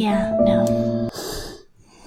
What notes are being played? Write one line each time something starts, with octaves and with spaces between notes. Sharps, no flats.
A3 E5
E5
A#2 D5
A#2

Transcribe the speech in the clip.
Yeah. No.